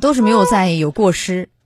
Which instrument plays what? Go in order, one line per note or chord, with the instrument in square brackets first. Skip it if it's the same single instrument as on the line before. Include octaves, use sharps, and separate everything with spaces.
[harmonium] B4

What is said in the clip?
都是没有在意有过失